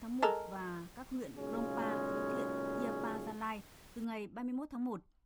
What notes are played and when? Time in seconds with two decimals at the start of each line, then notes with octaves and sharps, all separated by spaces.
0.23 G#3 A4 A#4
1.37 B1 A#2 C#3 G#3 C#4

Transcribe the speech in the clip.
tháng 1 và các huyện Krongpa, Phú Thiện, Iapa, Gia Lai từ ngày 31 tháng 1.